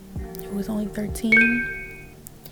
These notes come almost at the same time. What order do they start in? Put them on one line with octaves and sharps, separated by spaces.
C#7 G6 D#7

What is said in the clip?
who was only 13,